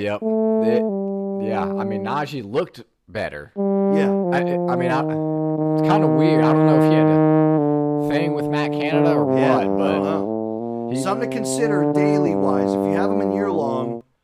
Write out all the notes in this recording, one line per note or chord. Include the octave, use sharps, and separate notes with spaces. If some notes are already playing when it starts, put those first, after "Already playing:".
A3
G3
G3
F3
D#3
D#3
D3
D3
C3
G2
A2
A#2
C3
D3
D3
G2
A#2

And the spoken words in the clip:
Yep. It, yeah. I mean, Najee looked better. Yeah. I, I mean, I, it's kind of weird. I don't know if he had a thing with Matt Canada or Yeah, what, but I don't know. something to consider daily wise. If you have them in year long,